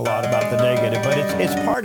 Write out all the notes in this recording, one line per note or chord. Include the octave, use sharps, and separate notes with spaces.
B2 D5
G#3
D5
G#3
B2
G3
G3
D5
G3 D#5
F#2
D3
D#5